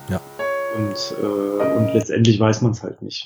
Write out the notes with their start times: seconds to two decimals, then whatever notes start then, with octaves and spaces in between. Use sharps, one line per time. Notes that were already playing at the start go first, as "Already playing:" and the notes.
Already playing: C#2 C#3
0.39 C#5
1.60 F#2 C#3 A#4 D#5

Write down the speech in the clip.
Ja. Und, äh, und letztendlich weiß man es halt nicht.